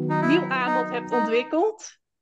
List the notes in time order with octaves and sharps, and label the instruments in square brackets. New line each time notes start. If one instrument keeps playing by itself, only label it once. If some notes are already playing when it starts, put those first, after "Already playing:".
Already playing: [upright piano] D#3 F#3 B3
[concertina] D#4
E4
D#4
D#4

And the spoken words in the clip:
nieuw aanbod hebt ontwikkeld.